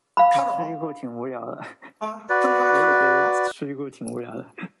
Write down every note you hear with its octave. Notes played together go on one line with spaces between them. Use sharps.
F5 B5
F#4 B4 D5